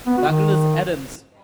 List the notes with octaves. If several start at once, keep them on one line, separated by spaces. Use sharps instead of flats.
B3
F#4
D#3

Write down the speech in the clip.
Douglas Adams.